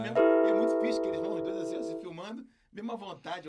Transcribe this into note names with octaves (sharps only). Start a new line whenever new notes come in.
E4 G4 A4 B4 E5